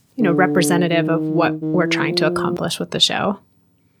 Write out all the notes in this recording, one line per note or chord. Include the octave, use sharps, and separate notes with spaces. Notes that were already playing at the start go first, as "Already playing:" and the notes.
D3
D#3
D#3
E3
F3